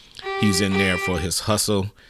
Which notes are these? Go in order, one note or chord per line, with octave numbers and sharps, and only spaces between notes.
G4
G4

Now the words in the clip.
He's in there for his hustle,